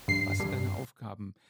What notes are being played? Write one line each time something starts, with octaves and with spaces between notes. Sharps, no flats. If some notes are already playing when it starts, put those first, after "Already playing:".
G2 C7
G2